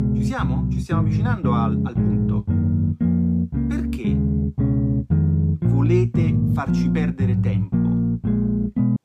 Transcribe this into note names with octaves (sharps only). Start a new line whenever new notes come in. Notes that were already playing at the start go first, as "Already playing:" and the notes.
Already playing: C#2 B2 G#3
C#2 B2 F#3
A#1 G#2 D#3
F2 C#3 G#3
A#1 G#2 F3 G#3
G#1 F#2 D#3 A#3
F2 F3 A#3
C#2 C#3 F#3 A#3
D#2 C#3 G#3
C#2 B2 G#3 C#4
F2 D#3 G#3
A#1 A#2 F3
A#1 G#2 D#3 A#3
A#1 A#2 F3 B3
A#1 G#2 F#3
A#1 A#2 F3 A#3
A#1 A#2 G#3
B2 G#3 B3